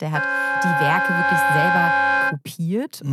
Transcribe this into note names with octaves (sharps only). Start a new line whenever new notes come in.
C#4 C5 G#5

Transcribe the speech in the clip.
Der hat die Werke wirklich selber kopiert mhm.